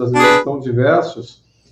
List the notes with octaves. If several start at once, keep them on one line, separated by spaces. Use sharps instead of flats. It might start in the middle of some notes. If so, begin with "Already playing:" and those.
D4 G#4 B4